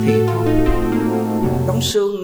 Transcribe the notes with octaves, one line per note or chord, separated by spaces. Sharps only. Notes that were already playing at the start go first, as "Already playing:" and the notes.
Already playing: A2 A3 F#4
A4
F4
D#4
C4
A#3
F2 C3 F#3